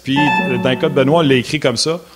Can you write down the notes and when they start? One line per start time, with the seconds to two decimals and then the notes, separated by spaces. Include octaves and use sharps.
0.17 F#3 A5
0.39 F#3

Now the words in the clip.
Puis dans le cas de Benoît, on l'a écrit comme ça.